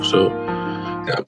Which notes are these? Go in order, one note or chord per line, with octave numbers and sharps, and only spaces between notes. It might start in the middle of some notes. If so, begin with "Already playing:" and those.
Already playing: G#2 F3 A#3 F4
F4
A#3
F3
G#2
F4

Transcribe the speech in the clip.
So gotcha.